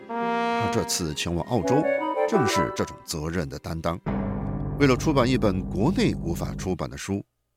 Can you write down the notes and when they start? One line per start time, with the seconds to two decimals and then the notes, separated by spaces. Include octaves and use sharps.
0.11 A#3
1.61 C#4 B4 E5
1.82 C#5 D5 F#5
2.00 D#4 B5
2.16 A4 C5 D5 G5
2.30 E4 F#4 G4
2.52 D5 B5 E6
4.06 G1 C2 G#2 D3